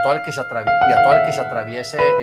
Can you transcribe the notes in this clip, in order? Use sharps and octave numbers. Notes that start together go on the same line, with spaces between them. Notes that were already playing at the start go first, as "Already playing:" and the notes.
Already playing: F5
F5
F#5
F5
E5
B4